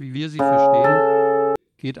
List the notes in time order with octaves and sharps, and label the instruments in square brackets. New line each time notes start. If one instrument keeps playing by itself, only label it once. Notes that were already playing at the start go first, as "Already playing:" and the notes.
[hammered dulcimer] C#3
A4